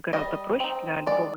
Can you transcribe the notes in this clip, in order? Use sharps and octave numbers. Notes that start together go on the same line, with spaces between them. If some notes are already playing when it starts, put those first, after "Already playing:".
G3 D#5
C4 D#4
G#3 D5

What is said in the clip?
гораздо проще для любого